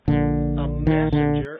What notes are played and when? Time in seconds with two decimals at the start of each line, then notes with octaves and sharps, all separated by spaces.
0.08 A#1 A#2 D3
0.87 D#3
1.12 D3